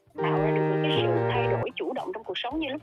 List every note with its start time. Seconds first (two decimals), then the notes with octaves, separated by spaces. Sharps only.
0.18 D#3 G4 A#4
0.97 A#2 F4 G#4
1.16 G4 A#4
1.35 G4 A#4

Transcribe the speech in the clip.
tạo ra được những cái sự thay đổi chủ động trong cuộc sống như lúc